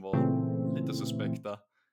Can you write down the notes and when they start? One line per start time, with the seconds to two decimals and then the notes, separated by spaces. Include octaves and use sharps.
0.13 A#2 C#3 E3 A3 C4